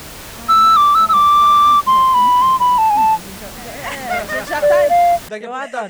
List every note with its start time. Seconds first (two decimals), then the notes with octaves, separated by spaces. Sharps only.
0.49 E6
0.77 D6
0.95 E6
1.09 E6
1.13 D6
1.87 C6
2.14 B5
2.42 C6
2.60 B5
2.78 A5
2.90 G#5
2.97 A5
4.62 D5
4.90 F5